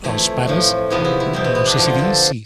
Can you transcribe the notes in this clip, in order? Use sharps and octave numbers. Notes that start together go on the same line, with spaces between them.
F2 E3 A3
A2 F3
E2 C3 F3 B3
E4
E4
E2 B2 C4
B3
B3
D4
F2 D3 F3 F4
A4